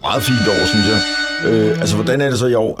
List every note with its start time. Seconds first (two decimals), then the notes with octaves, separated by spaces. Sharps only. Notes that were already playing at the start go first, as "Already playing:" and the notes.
0.16 D4 D#4 F#5
1.37 E3